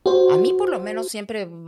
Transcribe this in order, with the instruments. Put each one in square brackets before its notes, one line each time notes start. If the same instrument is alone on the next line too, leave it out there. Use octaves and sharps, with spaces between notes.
[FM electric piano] F#4 C5